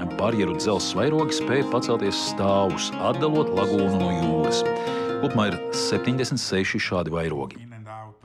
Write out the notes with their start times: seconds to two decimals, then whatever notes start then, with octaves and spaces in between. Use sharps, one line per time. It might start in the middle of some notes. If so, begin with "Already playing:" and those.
Already playing: F3 C4 D#4
0.10 A#4
0.32 D#4
0.54 F3
0.76 C4
0.97 A#4
1.19 D#4
1.41 G#3
1.62 C4
1.84 G#3
2.05 D#4
2.27 G#3
2.48 C4
2.70 G#3
2.92 C#4
3.14 F3
3.35 A#3
3.57 F4
3.79 C#4
4.00 F3
4.22 A#3
4.44 F4
4.65 A#4
4.87 C4
5.09 F4
5.30 D#5
5.52 A#4
5.74 C4
5.95 F4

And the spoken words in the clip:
barjeru dzelzs vairogi spēja pacelties stāvus, atdalot lagūnu no jūras. Kopumā ir 76 šādi vairogi.